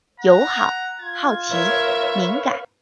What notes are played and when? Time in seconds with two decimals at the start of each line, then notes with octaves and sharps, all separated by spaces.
0.20 F#5 A#5
1.01 F4 G#6
1.51 A#4 B4 C#5 E5 F5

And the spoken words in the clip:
友好、好奇、敏感、